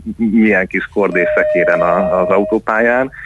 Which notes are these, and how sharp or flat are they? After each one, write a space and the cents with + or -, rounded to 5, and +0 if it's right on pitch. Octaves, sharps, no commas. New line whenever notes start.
D#5 -35
D#5 +10